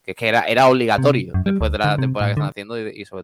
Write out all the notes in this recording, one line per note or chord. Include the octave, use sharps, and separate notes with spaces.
C3
F#2
G3
D2
D3
C3
A2
D3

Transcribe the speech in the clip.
Que es que era, era obligatorio después de la temporada que están haciendo y, sobre